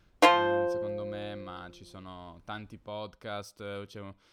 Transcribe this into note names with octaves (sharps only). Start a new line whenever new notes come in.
F3 F4 C5